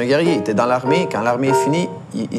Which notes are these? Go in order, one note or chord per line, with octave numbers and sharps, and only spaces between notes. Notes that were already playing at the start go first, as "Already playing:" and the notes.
D#4 G#4 D#5 G#5
G4 A#4 E5 A#5
G4 A#4 E5 A#5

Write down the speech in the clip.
un, guerrier. Il était dans l'armée. Quand l'armée est finie, il,